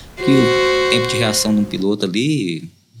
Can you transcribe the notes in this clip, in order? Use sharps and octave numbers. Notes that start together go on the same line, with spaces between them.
F#4 C5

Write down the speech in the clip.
que o tempo de reação de um piloto ali